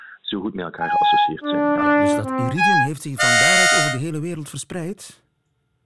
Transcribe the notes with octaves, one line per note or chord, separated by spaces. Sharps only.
G#5
D4
D4
C4
G#5
D#5 F5 F#5